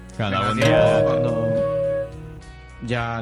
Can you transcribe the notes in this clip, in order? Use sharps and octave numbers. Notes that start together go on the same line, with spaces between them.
E6
A#2 D#3 C#5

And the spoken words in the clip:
Algún día- Cuando. Ya